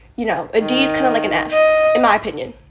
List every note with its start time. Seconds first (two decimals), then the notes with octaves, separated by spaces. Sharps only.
0.61 D#3
1.54 D#5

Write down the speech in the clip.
you know a d is kind of like an f in my opinion